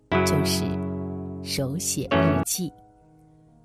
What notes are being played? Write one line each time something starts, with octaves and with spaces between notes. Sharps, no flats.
F#2 C#3 F#3 E4
F#2 E3 A3 C#4 C#5